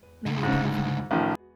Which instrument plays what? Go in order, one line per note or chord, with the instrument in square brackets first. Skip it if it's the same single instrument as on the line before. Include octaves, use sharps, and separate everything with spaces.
[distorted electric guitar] C#2 D3
[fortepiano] G#2 C#3
G#2
A1 D#3 F3